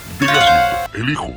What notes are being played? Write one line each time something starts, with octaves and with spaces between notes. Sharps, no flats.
C#5
F4
F#5
F5
C5